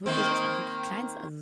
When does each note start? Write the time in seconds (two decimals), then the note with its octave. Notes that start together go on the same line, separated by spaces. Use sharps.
0.06 D#3 A#3 C4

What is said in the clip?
wirklich, es war auch wirklich kleinst, also